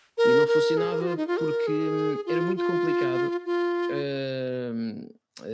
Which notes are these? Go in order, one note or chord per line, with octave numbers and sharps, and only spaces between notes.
A#4
A#4
G#4
A#4
F#4
F4
D#4
F4
A#4
G#4
F4
F4
F4